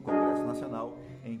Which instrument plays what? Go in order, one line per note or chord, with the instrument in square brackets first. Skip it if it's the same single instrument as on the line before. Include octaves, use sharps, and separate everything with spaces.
[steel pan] D4 F#4 G#4 D#5